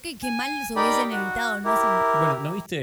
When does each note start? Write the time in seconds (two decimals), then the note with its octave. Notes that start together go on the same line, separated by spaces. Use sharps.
0.23 G#5
0.76 D#4 G4 A#4 D5 G5 B5
1.12 F#4
1.65 E4 G4 A#4